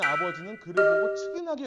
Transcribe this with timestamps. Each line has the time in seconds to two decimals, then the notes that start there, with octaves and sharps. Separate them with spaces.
0.02 E6 F#6 G6 B6 D7 F7
0.77 G4 D#5 F6